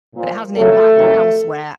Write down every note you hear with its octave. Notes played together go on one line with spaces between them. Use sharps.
A#2 F3
F2 C#3 F#3 A3 A4
F2 C3 D#3 F#3